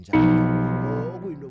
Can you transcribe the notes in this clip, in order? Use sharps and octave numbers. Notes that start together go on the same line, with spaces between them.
B1 F3 G3 D#4 C#7